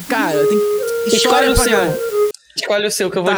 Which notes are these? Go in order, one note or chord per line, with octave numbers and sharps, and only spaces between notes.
C#4
D#4
G#4
C5
A#4
C5
A#4
G#4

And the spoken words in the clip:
Cara, tem Escolhe história o pra seu. caralho. Escolhe o seu, que eu vou Tá.